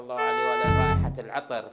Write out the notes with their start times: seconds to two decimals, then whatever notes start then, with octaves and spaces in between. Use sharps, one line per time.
0.17 A4
0.64 F#1 F2